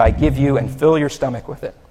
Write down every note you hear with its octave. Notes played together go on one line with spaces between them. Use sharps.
F2
G#2
B2
C3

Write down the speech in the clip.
I give you and fill your stomach with it.